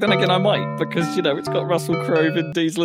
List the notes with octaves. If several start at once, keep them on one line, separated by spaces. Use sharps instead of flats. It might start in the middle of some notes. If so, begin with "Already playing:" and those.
D3 B4
A3
D4
D3
D3 B4
C#5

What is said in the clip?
then again, I might because you know it's got Russell Crowe, Vin Diesel,